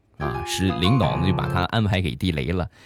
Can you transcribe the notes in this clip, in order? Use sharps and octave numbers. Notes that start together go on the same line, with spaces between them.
F4 G4 G5 G#6
G#5
B4 F5 D#6
F5 C6 C#6 F#6 D#7
A#1 C#3 B4 G#5 A5 D7
A4 C5